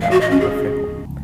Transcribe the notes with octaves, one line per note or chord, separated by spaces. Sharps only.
F5
F#4
D#5
C#4
G#4